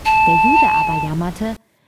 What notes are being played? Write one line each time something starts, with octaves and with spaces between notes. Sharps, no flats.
A5